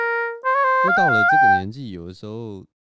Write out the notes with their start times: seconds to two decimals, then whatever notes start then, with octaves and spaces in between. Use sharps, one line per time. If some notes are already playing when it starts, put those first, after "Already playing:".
Already playing: A#4
0.44 C5
0.55 C#5
0.64 C5
0.88 F5
0.97 G5
1.08 F5
1.29 G5